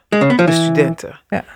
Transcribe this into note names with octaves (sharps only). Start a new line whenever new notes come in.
G#3
C#3
B3
F3
E3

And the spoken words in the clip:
de studenten, Ja.